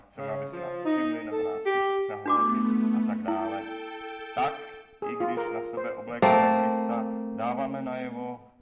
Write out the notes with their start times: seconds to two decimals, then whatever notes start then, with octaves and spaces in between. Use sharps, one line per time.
0.18 C#3
0.53 F3
0.85 D#4
1.32 A4
1.65 G4
2.26 A3 B3 D4 F#4 D6
3.28 E4 A4 G5
5.02 G#4
5.20 F4
5.37 A#4
5.77 C5
6.22 A3 A#3 C4